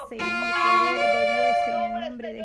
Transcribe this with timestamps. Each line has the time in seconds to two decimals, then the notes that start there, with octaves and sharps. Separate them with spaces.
0.19 F4
0.52 C#6
0.97 D5 F5